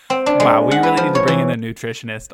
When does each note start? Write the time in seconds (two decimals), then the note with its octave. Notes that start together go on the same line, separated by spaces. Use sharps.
0.10 C4
0.26 D4
0.40 G#3
0.71 F#5
0.83 B4
0.97 F3
1.15 C#5
1.28 E3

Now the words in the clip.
Wow, we really need to bring in a nutritionist.